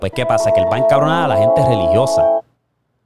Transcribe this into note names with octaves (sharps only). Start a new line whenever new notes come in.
E4 B5
A3 A#5
A#5
A3 A5
C4
E4
C#4
E4
A3
G5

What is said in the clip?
Pues, ¿qué pasa? Que él va a encabronar a la gente religiosa.